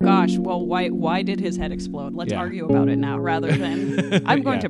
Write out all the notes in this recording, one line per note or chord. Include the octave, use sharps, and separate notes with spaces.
F#3 A#3 C#4 F4
A#2 G#3 C#4 G#4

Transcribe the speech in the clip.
gosh, well, why why did his head explode? Let's Yeah. argue about it now, rather than I'm going Yeah. to